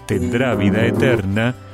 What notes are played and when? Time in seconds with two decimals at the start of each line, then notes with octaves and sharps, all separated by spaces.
0.10 B2
0.52 G#2
0.67 F#2
0.83 G#2
0.96 A#2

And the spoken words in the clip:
tendrá vida eterna,